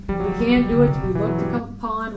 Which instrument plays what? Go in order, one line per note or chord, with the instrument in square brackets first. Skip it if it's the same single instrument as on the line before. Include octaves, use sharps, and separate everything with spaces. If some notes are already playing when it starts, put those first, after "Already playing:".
[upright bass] F3 [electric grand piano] G3
[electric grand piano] F#3
[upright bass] E3
[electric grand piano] F#3
[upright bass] E3
D#3
D3
C3
B2
[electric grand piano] E3
F#3
G3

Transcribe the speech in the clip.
We can't do it to be looked upon.